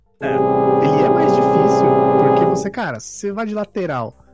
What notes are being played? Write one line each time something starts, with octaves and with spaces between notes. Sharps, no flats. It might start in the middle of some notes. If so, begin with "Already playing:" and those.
A1 C3 G3 G#4